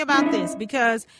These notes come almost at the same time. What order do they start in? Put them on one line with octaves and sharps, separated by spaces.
D4 E4 D#5 C#4 E5